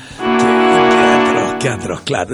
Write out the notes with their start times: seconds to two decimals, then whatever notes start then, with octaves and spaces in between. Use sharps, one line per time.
0.21 A#3 D4 E4 F#4 F#5 G#5